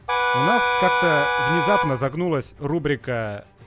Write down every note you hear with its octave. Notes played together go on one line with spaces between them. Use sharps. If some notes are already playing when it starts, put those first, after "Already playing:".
B4 F#5 G#5 D6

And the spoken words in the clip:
У нас как-то внезапно загнулась рубрика